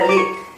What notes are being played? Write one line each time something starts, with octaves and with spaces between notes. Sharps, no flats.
A#5
D6
C#6